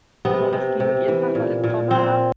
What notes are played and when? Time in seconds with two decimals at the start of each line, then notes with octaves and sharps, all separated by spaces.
0.25 C3 B3
0.53 C3
0.80 C3
1.08 E3
1.35 A#2
1.64 A#2
1.91 A#2 C4